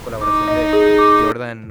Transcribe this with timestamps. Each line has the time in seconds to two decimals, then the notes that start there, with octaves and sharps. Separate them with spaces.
0.21 D#4 D6
0.48 D#5
0.73 G#4
0.99 D6